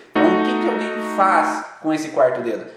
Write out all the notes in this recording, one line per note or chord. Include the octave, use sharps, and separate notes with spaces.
A3 D#4 F#4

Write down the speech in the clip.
Então, o que, que alguém faz com esse quarto dedo?